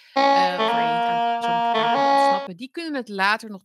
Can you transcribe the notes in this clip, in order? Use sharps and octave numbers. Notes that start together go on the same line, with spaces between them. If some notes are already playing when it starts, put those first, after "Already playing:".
C#4
A3
A#3
A#3
A3
A#3
C#4